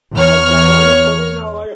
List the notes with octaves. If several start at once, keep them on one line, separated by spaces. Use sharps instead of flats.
E2 C#5 F6